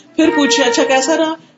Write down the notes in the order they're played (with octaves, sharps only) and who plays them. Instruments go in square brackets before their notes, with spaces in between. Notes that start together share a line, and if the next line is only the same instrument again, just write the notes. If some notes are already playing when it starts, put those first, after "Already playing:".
[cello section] A#4